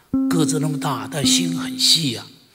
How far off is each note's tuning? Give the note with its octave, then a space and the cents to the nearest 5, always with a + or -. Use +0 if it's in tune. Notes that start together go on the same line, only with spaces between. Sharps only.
C4 +30
C4 -25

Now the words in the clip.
个子那么大，但心很细呀，